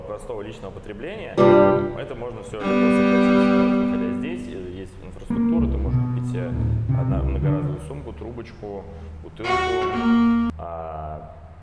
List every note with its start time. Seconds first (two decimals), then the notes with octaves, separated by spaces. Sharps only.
1.38 G2 C3 G3 F4 B4
2.61 G3 B3
5.30 A#3
5.57 C2
5.86 B2
6.52 D1
6.89 C3
7.11 C2
7.42 D3
9.43 F#4
9.92 A#3